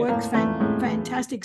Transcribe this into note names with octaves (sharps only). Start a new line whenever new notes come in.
A2 A#3
E3 A3
A2 G#3
E3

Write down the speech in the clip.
work's fan, fantastic.